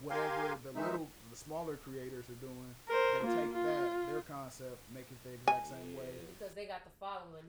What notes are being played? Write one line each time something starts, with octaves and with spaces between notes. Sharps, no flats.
G4 A#4 F5 G#5 C6
D#3 E3 G#3 D#4 E5
A#4 C5
A#3 F4
F4
G#5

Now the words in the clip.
whatever the little, the smaller creators are doing, they take that their concept, make it the exact same way. because they got the following.